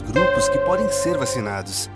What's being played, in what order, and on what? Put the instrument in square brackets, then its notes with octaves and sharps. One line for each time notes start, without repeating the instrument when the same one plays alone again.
[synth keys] C5 [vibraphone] C#5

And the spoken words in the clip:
grupos que podem ser vacinados.